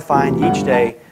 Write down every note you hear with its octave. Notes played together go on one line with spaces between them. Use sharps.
E1 D2 C3 E3
G1 G2 D3 F#5
A5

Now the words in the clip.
find each day